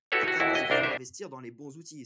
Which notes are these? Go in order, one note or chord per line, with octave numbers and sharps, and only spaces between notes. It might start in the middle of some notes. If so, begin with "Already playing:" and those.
E4 F#4 G4 A4 B4 C#5
F#4
D#2 E4 F#4
D#5
C2 D4 A#4 C5
E5